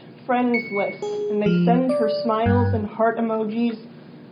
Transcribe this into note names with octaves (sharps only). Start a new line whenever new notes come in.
C#7
G#4
F3
D5
G2